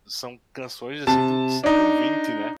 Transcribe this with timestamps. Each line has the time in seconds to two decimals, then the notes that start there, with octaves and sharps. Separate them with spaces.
1.07 C3 A5
1.64 D4 D#4